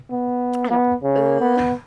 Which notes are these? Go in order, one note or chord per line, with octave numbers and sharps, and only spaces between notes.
B3
B3
C#3
B3